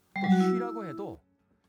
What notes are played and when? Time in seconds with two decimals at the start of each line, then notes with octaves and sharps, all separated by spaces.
0.16 G3
0.24 F#3
0.32 F#4
0.40 E4